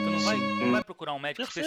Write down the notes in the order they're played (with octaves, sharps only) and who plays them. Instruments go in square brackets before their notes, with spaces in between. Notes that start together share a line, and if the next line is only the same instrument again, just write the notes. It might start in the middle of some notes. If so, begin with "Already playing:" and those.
Already playing: [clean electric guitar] G#2 [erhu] C#5
[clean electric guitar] B2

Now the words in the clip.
Tu não vai, não vai procurar um médico Perfeito.